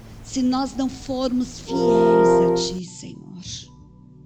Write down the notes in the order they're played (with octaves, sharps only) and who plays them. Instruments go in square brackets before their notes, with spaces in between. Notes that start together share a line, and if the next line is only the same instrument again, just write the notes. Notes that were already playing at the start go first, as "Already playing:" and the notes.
[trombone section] C3 F3 A#4